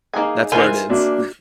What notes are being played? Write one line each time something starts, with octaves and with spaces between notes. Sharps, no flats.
A#3 D#4 G#4 G#5
E4 F4 A#4 C5 G#5
A#3 D4 F#4 E5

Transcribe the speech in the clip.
That's where That's- it ends.